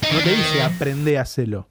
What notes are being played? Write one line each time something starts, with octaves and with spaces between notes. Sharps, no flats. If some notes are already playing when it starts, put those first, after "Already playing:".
D#4
E3
D4
D#3